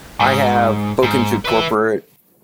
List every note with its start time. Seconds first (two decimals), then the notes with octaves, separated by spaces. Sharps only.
0.20 G#2
1.03 G#2
1.45 B4 E5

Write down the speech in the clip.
I have spoken to corporate